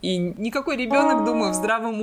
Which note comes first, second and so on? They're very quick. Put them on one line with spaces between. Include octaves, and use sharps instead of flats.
C#4 D#5 D#4